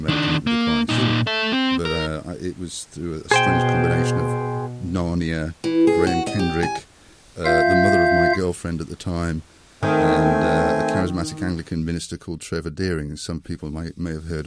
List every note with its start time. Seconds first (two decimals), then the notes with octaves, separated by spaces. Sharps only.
0.08 D#3 D4
0.47 A#3
0.89 A#2 D#4
1.27 A4 E5
1.52 C4
1.85 A#4
3.31 B2 G#4 C5 G5
5.64 E3
5.87 G#4
6.07 F#4
6.27 D#5
6.39 G4
6.63 G#5
7.45 F4 E5 F5 G6
9.83 D#3 A3 C4 G#5